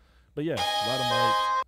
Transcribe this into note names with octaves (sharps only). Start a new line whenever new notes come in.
D#5 G#5
C5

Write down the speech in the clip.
but yeah, a lot of Mike.